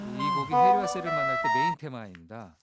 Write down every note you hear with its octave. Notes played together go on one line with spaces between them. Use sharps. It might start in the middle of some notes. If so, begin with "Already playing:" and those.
C6
B3
D5
E5
A#5